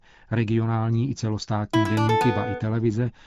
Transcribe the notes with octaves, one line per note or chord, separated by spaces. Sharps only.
E4
E4
D4
A4
B3